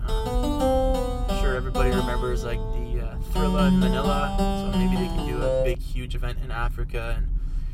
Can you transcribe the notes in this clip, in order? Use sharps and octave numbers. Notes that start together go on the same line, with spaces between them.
A3
B3
D4
C4
B3
G3
B3
G3
A3
F#3
F#3
A3
G3
G3
F#3
E3
D3
C3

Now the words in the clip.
Um, sure, everybody remembers like the uh, Thrilla in Manila, so maybe they can do a big, huge event in Africa, and